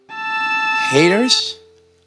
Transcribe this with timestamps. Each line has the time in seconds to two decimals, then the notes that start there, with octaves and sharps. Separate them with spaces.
0.15 A5 E6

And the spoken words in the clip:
haters